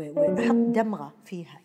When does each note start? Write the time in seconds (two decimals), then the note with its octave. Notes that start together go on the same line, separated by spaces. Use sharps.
0.17 D4
0.27 F#3
0.38 A#3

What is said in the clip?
وأحط دمغة فيها.